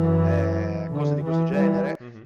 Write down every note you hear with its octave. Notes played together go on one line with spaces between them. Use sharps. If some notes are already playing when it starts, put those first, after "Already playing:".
Already playing: F#2 E3
D3
E3
E3 G3